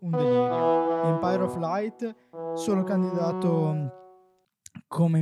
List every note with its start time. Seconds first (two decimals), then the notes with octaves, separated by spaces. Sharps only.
0.13 B3
0.50 E3
0.86 E3
1.23 B2
2.33 E3
2.70 F#3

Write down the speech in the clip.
un delirio. Empire of Light, solo candidato mm, come